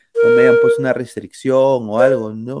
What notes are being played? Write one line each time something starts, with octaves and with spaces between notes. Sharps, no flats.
A#4
C5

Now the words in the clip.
no me hayan puesto una restricción o algo. ¿no?